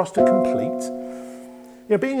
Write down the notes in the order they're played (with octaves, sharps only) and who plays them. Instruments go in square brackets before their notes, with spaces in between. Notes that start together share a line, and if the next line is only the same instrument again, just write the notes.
[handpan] B3 F#4 C5 E5 F5